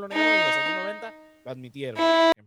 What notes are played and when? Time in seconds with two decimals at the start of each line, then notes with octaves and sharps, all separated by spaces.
0.13 D#4
1.97 E4